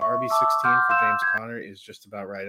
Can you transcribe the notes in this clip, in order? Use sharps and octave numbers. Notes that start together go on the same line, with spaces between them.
E5 C#6
A5 D6 E6
F#5 C6 D6 F6 G6
F5 C6 E6 G6 E7
G6 G#6